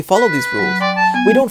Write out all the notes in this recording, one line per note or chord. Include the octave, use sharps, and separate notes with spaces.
B4
F#3
D5 G5 B5 C6
A5
B3 G#5